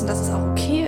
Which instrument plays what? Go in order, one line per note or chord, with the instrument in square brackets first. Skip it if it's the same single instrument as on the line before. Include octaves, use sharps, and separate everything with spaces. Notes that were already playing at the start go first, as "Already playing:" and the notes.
Already playing: [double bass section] F2 C3